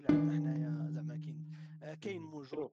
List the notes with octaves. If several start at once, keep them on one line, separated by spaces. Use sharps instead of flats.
D#3 E3 D4